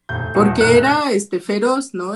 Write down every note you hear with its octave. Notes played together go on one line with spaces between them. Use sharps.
F1 G6
E2 B2 F#3
F1 F#6